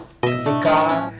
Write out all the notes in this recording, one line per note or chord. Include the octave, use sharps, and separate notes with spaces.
B2 D#5 E5
A3 D4
F3 G#3 A3
C#4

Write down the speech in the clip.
Ketika